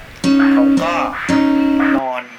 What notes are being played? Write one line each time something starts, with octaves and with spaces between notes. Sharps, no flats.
C#4 D#4
C4 D4
C#4 D#4